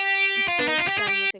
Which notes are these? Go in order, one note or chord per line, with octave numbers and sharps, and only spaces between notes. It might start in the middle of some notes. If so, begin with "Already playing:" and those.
Already playing: G4
F4
D4
D#4
F4
G4
G#4
G4